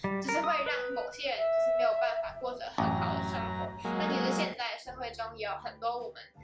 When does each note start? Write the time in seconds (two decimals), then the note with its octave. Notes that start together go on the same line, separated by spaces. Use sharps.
0.04 G3
0.29 A#4
0.44 D#6
0.66 B4
1.38 E5
2.78 A1 F#2 A#5
3.85 F#3 G#3 A#3